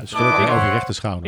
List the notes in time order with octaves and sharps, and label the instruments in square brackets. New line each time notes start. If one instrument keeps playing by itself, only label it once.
[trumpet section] D4 E4 B4 D#5 A5 D6
C5 C#5 E5 F#5 C6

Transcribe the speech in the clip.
Dus En gelukkig over je rechter schouder.